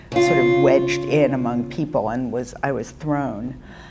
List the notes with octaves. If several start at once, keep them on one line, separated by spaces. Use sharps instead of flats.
C#3 F4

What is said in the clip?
sort of wedged in among people and was I was thrown.